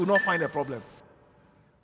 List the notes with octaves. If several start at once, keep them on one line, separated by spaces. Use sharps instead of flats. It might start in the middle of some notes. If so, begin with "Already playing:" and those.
A6